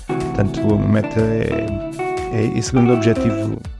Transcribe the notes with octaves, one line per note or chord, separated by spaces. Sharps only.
D2 C3 E3 F#4
E4
D4
E4
F#4
G4
F#4
E4
C4
E4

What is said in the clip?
Portanto, a meta é, é e o segundo objetivo